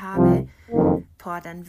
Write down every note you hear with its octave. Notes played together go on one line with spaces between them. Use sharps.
C2 C3 F3
F#1 F2 D#3 A#3